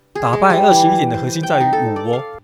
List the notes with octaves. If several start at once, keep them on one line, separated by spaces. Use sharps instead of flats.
G#4
G#3
G3
E3
C5
G5
D#4
A4
D5
F5